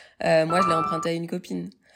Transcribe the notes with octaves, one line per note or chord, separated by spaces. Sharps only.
E6
D6
E6